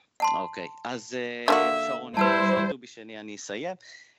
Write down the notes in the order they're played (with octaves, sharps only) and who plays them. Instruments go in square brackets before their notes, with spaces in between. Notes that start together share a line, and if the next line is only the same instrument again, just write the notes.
[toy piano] F#5 A5 C6
[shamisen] D3 A#3 F#4 [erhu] E5
[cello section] G3 C5 [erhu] E4 [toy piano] B4 F#5 A5